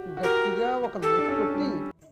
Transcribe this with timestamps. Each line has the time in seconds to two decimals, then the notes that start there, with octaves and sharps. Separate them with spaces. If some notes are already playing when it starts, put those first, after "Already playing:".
Already playing: F#4 G4
0.17 F#4
0.23 G4 A#4
1.02 G4 A4
1.19 D4
1.28 C#4
1.54 G3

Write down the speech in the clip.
గట్టిగా ఒక మేకు కొట్టి